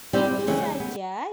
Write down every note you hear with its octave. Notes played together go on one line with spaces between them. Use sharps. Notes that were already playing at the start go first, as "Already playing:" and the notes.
G3 C4 E4 G4
D#2 C#3 E3
B3